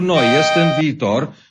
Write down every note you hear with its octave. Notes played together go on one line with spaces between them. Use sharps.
D#5 G5